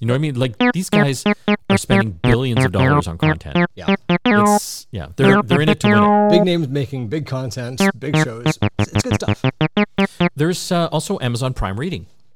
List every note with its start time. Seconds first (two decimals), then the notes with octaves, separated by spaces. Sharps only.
0.60 B3
0.93 G#3
1.26 G#3
1.48 G#3
1.70 G3
1.91 G3
2.24 B2
2.57 C3
2.79 C3
2.90 D3
3.22 D#3
3.55 F3
3.88 G3
4.09 F3
4.26 B3
4.31 G#3
5.24 G3
5.35 G#3
5.51 F3
5.67 G#3
5.84 G#3
7.80 G3
8.14 D#3
8.46 D#3
8.62 G#2
8.79 G#2
8.95 G#2
9.11 G#2
9.28 G#2
9.44 C3
9.61 D#3
9.77 G#3
9.98 G3
10.20 F3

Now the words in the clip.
You know what I mean? Like these guys are spending billions of dollars on content. Yeah. It's yeah, they're they're in it to win it. Big names making big content, big shows. It's, it's good stuff. There's uh, also Amazon Prime Reading,